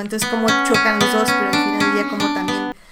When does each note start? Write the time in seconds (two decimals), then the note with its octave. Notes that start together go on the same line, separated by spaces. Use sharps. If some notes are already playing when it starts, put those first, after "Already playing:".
0.22 B3
0.48 C#4
0.74 C#4
1.01 B3
1.28 C#4
1.53 D4
1.80 C#4
2.20 D4
2.48 B3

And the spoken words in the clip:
Entonces como chocan los dos, pero al final del día como también